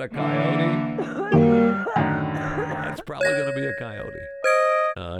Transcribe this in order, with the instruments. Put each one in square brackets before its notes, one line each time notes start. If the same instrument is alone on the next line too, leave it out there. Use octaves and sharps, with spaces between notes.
[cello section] D3 E3 A#3
[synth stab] F#2 D#3 G4 [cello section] F#3 G3 [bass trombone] A#3
[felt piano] F#2 A2 D3 D#3
[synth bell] C#5 G#6 A#6
[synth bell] C5 G#6 D7 [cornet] D#5